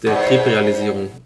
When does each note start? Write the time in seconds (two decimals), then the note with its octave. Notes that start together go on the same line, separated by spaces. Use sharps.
0.06 E2 G#2